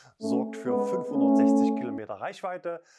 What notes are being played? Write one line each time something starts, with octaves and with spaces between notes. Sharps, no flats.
A3 C#4
G#3 B3
A3 C#4